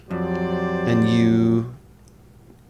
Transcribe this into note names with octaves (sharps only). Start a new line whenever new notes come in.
F2 F#3 G4 C5 D5